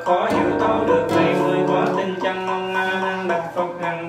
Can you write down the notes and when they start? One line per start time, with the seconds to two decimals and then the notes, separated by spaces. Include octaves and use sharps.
0.30 G#1 D#2 D4 E4 A#4
1.09 D3 F3 F#3 A#3 E4 F4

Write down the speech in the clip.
Khó hiểu thấu được vậy ngươi có tin chăng mong a nan bạch phật, rằng